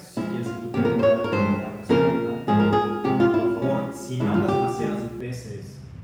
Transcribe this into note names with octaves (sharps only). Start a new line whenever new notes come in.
A#2 F3 G#3 E4
F4
E2 C3 F3 A#3 G4
A#4
C5
C#5
A#4
G2 E3 G#3 C5
F2 C#3 F3 A#3 A#4
G#2 F3 G#3 G#4
A#4
G#4
C3 F3 G#3 G4
F4
E4
C3 F3 G#3 C#4
G2 E3 G#3 E4
F4
G4
A#2 G#3